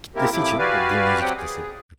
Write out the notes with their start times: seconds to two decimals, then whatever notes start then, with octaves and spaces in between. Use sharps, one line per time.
0.15 G#3 A#3 C4 E4 G4 A#4
0.32 A2 C3 F3 E4 D6
0.59 F#4 G4 B4 D5 F5 G#5
1.20 F#3 C4 G4 F#5 G5
1.37 G#4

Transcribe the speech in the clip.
kitlesi için ya dinleyici kitlesi ya